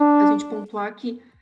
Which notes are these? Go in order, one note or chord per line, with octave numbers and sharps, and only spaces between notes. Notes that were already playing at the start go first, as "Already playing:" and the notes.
Already playing: D4